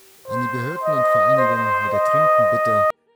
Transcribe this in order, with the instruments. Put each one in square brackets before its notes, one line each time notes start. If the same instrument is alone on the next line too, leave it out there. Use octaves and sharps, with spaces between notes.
[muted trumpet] C5
D#5
C5
D#5
D#5